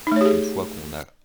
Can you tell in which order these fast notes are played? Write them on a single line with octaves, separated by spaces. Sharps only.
D#4 A3 C#5 G4 G#4